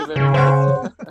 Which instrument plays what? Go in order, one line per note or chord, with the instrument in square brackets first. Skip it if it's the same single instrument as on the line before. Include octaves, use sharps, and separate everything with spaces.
[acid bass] C#3
[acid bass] C#3 [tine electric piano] C5 F#5